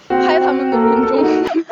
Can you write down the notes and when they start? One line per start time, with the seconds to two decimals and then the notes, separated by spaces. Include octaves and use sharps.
0.10 C4 F#4
0.41 C4
0.72 A#3 A4
0.82 A#4
0.93 A4
1.03 A4
1.18 D#4
1.23 F#4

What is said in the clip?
拍他们的人中，